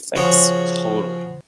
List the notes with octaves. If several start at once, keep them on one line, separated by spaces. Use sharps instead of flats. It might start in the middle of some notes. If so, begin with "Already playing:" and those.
C#3 F3 F#4 G#4 C#5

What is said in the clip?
things Totally.